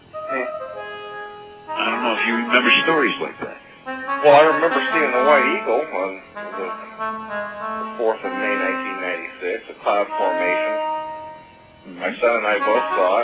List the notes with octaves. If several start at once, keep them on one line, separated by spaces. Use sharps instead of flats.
D#5
E5
D#5
C5
G#4
D#4
E4
F#4
G#4
A4
G#4
E4
A3
C#4
C4
C#4
D#4
C#4
C4
A3
A3
G#3
A3
A3
A3
G#3
A3
C4
D#4
C#4
D#4
F#4